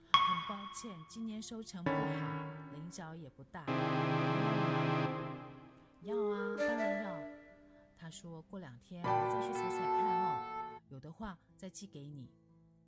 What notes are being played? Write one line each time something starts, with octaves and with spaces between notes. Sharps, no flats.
C#6
D3 D#3 C#4 C#5 B5 A6
C3 D#3 C4 D4 E4 G#4
G#4
A#4
D4 D5
E5
A#2 F#4 D5 G5 A5 B5
A4